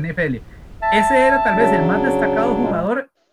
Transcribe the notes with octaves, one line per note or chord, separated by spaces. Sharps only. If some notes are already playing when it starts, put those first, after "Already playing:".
E5 A5
C#3 F#3 D4
A#2 G3 G#3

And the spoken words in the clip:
NFL ese era tal vez el más destacado jugador,